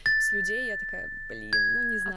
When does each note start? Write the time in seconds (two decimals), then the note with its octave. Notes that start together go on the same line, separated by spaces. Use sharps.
0.06 A6
1.53 G#6